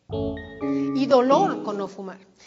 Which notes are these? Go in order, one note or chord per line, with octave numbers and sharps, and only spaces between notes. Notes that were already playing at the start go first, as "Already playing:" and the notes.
G1 E2 A3 C#4
A#6
C#3 D4 G#4 D6
E3 G3 B3 D4 D#4
G#4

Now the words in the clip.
Y dolor con no fumar.